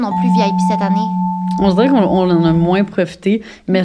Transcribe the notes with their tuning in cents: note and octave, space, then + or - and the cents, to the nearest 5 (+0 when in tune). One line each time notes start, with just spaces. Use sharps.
F#3 -20 A5 +0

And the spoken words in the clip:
non plus VIP cette année. On dirait qu'on on en a moins profité, mais Mhm.